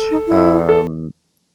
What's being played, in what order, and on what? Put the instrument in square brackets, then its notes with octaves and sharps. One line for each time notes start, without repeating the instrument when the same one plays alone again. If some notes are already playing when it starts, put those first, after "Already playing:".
Already playing: [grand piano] A4
[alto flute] D#4
E4
[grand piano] A4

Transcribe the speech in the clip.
Euh,